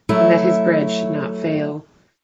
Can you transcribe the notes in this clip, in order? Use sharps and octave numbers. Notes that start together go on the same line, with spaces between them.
F#3 A3 E4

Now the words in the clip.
and that his bread should not fail.